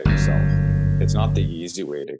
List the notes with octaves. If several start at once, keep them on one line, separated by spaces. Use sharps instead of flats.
G1 F#2